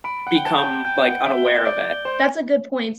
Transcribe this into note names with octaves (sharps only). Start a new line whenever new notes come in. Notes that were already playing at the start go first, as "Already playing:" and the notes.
B5 D7
F#5
G5 G7
A5
G6
G5 G6
F#5
D7
E5
G7
E5
D5 D7
G7
C5